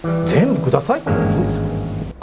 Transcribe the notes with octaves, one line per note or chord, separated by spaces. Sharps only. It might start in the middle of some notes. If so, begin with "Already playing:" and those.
E3 G3
G#1 E2 G2 G#3 A#3 C#4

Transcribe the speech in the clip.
全部くださいって言っていいんですよこれ。